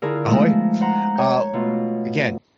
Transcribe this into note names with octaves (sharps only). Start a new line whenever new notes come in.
D3 E4 F4 G#4 A#4
F3 G#3 A3 B3 D#4
C5 F#5 A#5
C#5 G6
B2 A3 F4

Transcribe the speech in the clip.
Ahoy. Uh, again,